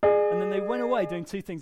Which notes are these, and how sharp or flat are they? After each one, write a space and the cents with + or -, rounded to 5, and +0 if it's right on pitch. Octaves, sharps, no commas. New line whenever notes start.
G#4 +0 D5 +45